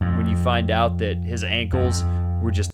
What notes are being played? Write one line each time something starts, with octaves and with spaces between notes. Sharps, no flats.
F2
F2